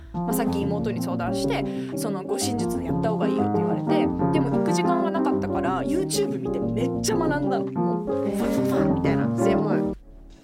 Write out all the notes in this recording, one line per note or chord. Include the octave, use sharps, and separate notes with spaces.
F3
G#3 C4
F2
C#3 F3
A#2
F3 C4
A#2
G3 C#4 G4 C#5
C#3
G3 C4
C3
D#3 G3 C#4
G3
C#4 G4
G#2
F3 A#3 F4
F2
C#3 F3
F3
G#3 C4 G4
G#2
F3 G#3
D#3
G3 A#3 D#4 G4
F2
C#3 F3
C#3
G3 A#3
F3
G#3 C4 F4 G#4
G3
C4 D#4 G4
G2
G3 C#4 F4
C3
G3 C#4
D#3
G#3 C#4 G#4
C3
G3 C#4 F4 G#4
A#2
F3 C4 F4 A#4
A#2
F3 C4 F4 G#4
C#3
G3 C#4 G4
C3
F3 A#3 F4
G#3
C#4 G#4 C5
G3
A#3 C#4
C3
D#3 G3 C#4
F2
C#3 G#3
A#2
G3 C#4 F4
D#3
G3 A#3 D#4